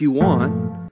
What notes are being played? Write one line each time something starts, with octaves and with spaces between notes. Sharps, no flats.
G2 A#2 F3 A3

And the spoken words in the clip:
you want,